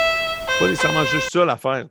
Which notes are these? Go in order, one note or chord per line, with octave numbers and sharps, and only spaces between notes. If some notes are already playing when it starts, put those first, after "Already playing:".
Already playing: E5
C5
C5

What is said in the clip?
pas nécessairement juste ça l'affaire.